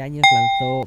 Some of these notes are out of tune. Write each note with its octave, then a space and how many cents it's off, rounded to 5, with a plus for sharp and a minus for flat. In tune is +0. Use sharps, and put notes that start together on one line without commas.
G5 +10